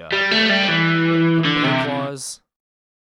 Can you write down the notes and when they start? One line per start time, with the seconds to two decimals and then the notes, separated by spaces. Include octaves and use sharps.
0.12 G3
0.31 A3
0.50 G3
0.69 E3
1.45 D3
1.64 C3